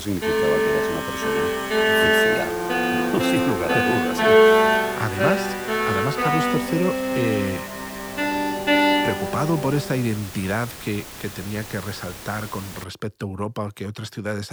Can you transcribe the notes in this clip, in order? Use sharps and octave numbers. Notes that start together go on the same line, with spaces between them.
C3 G3 A3
A3
A3
A2 F3
B3
C4
B3
B2 G3 A3
G3
A3
C3 G3 B3
C4
B2 G3 D4
D4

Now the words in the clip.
significaba que eras una persona de fiar, ¿no? Sin lugar a dudas, ¿no? además, además, Carlos III eh, preocupado por esa identidad que, tenía que resaltar con respecto a Europa, que otras ciudades